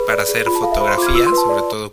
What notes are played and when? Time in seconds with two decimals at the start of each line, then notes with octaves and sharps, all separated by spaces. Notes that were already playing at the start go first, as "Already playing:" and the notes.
Already playing: G#4 B4 B5
0.12 D5
0.29 G#4
0.46 F4 B5
0.55 A5
0.63 A4 F5
0.72 E5
0.80 C5 B5
0.89 C6
0.98 F4 D6
1.02 G#6
1.06 F6
1.14 F4 E6
1.27 C6
1.32 B4
1.37 A5
1.49 D5